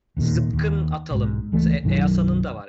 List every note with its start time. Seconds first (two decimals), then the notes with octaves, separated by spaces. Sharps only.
0.17 E1 D#2 A#2 D#3
0.53 D#2
1.11 B1 G#2
1.52 C#2 E3 A3
1.84 B1 F#2 D#3 F#3